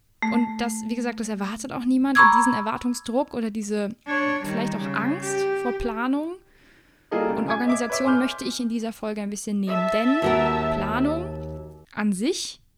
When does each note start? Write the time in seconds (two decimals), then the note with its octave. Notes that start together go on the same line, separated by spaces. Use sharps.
0.23 A3
2.15 A#5 B5 C#6 D6 E6 G#6
4.07 D4 C#5
4.44 D#3 G3
4.82 C#3
5.22 G4
7.11 G3 A#3 F4 G#4 A4 D#5
7.29 C#2
7.48 G#5 D6 G#6
7.66 D#5 E5 D6
7.90 B4 C#5 E5 D6
8.05 G#5 C6 D6 F6 G6
9.67 E5 A5
10.22 D#2 F#4 A#4